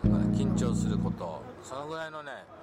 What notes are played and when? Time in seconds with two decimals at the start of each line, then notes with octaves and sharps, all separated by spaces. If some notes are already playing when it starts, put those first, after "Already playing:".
0.04 A#1 G#2